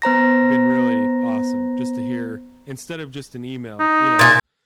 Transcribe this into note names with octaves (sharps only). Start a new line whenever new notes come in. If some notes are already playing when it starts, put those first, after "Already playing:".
B3 C5 A#5 A#6
D#4
A#2 F#4 G#4